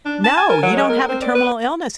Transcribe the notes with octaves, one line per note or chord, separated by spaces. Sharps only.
D4
A5
G#5
A#4
F#3
G#3
A#4
C4
D5
B4